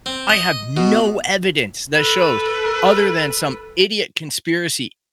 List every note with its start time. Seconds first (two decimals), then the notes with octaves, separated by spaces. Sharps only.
0.06 C4
0.29 D#5
0.77 B2
1.95 A4 B4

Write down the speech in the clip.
I have no evidence that shows other than some idiot conspiracy